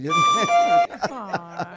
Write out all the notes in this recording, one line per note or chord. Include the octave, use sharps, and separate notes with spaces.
D6
F5